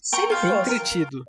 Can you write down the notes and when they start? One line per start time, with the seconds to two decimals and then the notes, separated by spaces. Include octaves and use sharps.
0.13 G5 A#5 C#6
0.30 F4 F5 G5
0.69 A#4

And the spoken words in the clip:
Se ele fosse... Entretido.